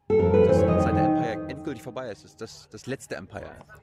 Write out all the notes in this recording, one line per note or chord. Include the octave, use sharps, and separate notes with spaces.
A4
F2 A#4
F2 B4
E3 C5
C#5
F2
D#5
D#3
D#3